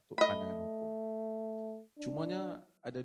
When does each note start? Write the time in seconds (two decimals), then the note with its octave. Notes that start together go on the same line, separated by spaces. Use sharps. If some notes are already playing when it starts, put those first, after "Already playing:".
0.18 A3 D#5 B5
1.98 D4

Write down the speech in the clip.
pandangan hukum. Cumanya ada